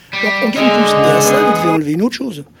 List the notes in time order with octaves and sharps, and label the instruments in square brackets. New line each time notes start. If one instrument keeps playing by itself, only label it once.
[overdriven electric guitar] G3
[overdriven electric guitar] D3 [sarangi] G#3 [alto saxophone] D#5
[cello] C#3 F#5
[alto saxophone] B3 [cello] G#4